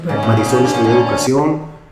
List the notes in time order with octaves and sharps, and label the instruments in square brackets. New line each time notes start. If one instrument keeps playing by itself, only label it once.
[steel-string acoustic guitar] G#2 [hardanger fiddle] C#4
[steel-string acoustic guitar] A2
C#3
D3
F2 F3
D3
F3
D2 D3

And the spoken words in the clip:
Marisol estudió educación,